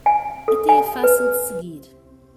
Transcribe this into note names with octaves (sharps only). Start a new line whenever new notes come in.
G#5
A4
G#5
B4